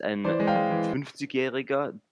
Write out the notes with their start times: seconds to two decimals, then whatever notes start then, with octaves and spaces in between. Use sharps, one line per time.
0.24 E3 C5 D5
0.40 G#3
0.47 F5 G5
0.55 G#3
0.70 E3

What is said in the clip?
ein 50-Jähriger,